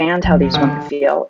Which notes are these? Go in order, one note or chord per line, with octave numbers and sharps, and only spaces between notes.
F3
C3
D3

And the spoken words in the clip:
how these women feel.